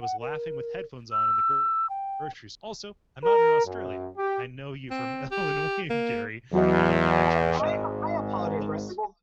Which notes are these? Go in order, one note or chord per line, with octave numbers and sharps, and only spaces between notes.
F#5
A#4
E6
G5
A#4
F#2
G4
C4
G4
A#3
E2 F#3 F#4 D#5
G#1 G#2 D#5